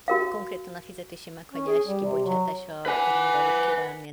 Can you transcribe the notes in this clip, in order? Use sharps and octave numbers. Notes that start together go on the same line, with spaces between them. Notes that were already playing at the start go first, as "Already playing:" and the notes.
F#4 A#4 F5
C#4
G#4
G3
C3
F#3
B4 F#5 G#5 B5